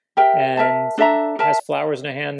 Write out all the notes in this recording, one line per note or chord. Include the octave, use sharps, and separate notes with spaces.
G4 A#4 E5 G5
A#4 E5 A5
D4 A4 E5 A#5
A#4 E5 A5